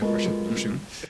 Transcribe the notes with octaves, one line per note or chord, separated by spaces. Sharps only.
G#3 B3 F4 F#4 A4 A#4